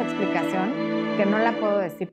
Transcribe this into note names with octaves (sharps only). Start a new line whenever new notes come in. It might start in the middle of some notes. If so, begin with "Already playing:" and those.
Already playing: E3 B3 D4 E5
E3 A3 D4 D5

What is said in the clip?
explicación, que no la puedo decir